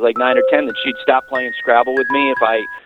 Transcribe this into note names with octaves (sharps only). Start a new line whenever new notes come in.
E6
C5
F#6
A#6
G#6
B5
G#6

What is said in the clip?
like nine or ten that she'd stop playing Scrabble with me if I,